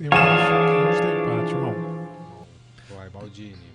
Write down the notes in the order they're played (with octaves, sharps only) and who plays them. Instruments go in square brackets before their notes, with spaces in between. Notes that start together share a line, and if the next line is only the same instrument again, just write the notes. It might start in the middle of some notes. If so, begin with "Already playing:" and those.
[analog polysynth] E3 F3 [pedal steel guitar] D4 C#5 [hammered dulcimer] G#4 [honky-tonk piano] F5 D#7 E7